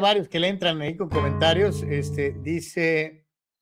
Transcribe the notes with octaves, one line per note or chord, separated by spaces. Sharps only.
C#2 F#2 D3 G#3 C6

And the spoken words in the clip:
varios que le entran ahí con comentarios. Este dice